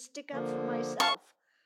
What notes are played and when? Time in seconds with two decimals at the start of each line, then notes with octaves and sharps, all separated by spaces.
0.33 D3 F3 A#3
1.00 F5 A5 C#6